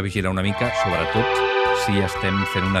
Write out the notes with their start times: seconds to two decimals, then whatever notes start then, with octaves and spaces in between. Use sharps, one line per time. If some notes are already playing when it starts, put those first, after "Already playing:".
0.40 E5 G5 A5 C6 C#6
0.90 G4 B4 G5 A5 B5 D#6
1.95 B5 C#6 E6 F#6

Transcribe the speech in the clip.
vigilar una mica, sobretot si estem fent una